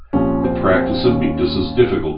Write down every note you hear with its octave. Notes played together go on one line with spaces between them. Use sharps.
C2 A#2 F3 C#4
C4
C4
D#2 D#3 C#4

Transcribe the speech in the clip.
The practice of meekness is difficult